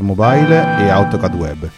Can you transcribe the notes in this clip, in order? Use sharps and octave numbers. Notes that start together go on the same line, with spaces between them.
A#2 D3 E3 G5